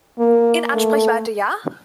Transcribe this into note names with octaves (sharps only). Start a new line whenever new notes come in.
A#3
A3